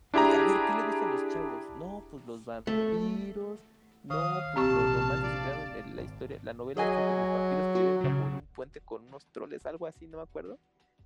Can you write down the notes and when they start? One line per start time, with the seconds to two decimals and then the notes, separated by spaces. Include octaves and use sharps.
0.14 D4 E4 G4 G#4 A#5
2.67 A3
4.10 D#3 F5 D#6
4.56 A#1 C3 C4 G4 A5 C#6
5.23 D5
5.98 G#1
6.77 F#3 G#4 D#5 G#5
7.75 F#4
8.01 C#3 F#3